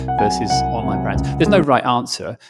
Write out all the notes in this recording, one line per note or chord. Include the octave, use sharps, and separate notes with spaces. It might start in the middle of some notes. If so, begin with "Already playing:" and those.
Already playing: C2
F#5
C3 F#3 G#5
C2 F#5
C3 F#3
C#2
C#3 G#3